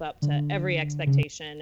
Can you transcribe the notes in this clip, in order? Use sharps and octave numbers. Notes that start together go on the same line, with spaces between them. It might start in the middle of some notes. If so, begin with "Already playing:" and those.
D3
C#3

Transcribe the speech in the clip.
up to every expectation